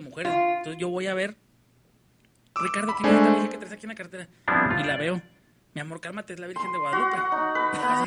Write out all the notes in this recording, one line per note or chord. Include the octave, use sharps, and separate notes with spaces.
F4
D6 E6
B5
G#3 A3 D4 C5 G#5
F3 G3 B3 C4 D4 E4
F4
D5
C6
F#4
F#5
D#4
B4
B3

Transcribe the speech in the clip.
mujeres. Entonces yo voy a ver, Ricardo, ¿quién es esta vieja que traes aquí en la cartera? Y la veo, mi amor, cálmate, es la Virgen de Guadalupe. No pasa